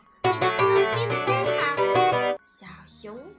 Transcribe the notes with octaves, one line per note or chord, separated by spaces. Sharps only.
A2 F#4
F#3 A3 F#4
A2 G4
F#3 A3
A#2
F#3 A3 D4
A#2 G4
F#3 A3 D4
D#3
G3 B3 D#4
D#3 F#4
G3 B3 D#4